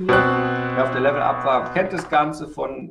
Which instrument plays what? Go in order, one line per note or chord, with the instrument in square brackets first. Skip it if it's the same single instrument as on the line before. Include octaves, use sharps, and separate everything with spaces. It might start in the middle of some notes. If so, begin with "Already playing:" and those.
[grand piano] B2 C4 F#6